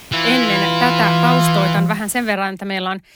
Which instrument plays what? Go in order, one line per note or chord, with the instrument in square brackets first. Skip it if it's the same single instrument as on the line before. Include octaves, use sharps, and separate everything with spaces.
[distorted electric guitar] E3 [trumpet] F4